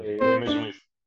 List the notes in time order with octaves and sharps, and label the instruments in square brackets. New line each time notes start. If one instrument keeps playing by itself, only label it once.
[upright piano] C4 [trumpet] C5
[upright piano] D4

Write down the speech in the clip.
É, é, mesmo isso.